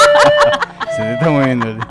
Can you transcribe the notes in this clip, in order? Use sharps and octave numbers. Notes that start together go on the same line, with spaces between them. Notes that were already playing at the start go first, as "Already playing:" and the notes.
Already playing: D5
E5